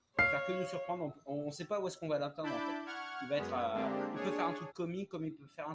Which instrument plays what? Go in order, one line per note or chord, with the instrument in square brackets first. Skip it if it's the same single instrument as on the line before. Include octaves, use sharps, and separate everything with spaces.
[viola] C#5 [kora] F5 [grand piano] C7
[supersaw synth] D4 E4 A5 B5 D6 G6
F#5 C#6 F6 G#6
F#2 G#3 B3
D3 G#3 A#3 C4 D4 G4
D4 G#4 C#5